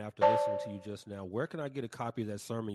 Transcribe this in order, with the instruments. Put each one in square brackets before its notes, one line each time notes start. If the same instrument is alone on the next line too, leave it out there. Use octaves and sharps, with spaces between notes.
[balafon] C5 D5 A5